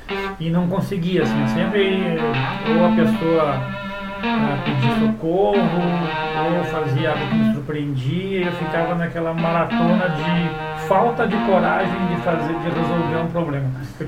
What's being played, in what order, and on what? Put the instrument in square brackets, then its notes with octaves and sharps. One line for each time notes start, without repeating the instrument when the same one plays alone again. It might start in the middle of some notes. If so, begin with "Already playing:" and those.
[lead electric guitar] G3
A2
A#2
C3
G3
A3
G3
A#3
A3
G3
F3
A3
G3
A#3
A3
A#3
D#3
D#3
D3
D#3
F3
G3
A3
F3
D#3
D3
G3
A#3
A3
D#3
D#3
D#3
A#2
A2
A#2
A#2
C3
A#2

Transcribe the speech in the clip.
E não conseguia, assim, eu sempre, ou a pessoa uh, pedia socorro, ou fazia algo que me surpreendia, e eu ficava naquela maratona de falta de coragem de fazer, de resolver um problema. Eu